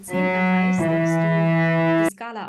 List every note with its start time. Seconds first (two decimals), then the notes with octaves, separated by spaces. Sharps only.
0.14 F#3
0.90 E3